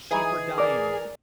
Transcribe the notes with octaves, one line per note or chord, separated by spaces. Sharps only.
E3 D#4 G#4 G#5
A#4 D5 D6